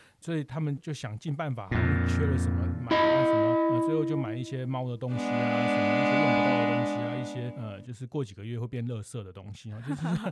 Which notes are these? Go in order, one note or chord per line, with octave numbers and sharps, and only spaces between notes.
F2 A#2
E4 D#5
G#3 B3 D4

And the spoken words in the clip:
所以他们就想尽办法，好像缺了什么买啊什么，呃，最后就买一些猫的东西啊，什么一些用不到的东西啊，一些呃，就是过几个月会变垃圾的东西啊，就是